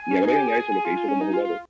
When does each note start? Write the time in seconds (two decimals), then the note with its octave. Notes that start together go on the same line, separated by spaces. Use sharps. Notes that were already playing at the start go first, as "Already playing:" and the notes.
Already playing: G#5
0.11 C#4
0.24 D#4
0.36 G4
0.48 G#4
0.59 G#4
0.72 G#4
0.85 F4
0.97 F4
1.08 C#4
1.21 D#4
1.34 F4
1.45 F4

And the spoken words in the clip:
Y agreguen a eso lo que hizo como jugador.